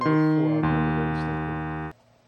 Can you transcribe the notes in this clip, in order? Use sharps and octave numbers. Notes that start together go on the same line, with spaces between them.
D#3 C6
D#2 C6